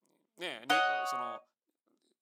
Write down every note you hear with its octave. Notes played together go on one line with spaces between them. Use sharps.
C#5 D#5 F#5